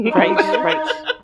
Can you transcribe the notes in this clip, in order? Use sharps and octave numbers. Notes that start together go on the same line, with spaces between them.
D#4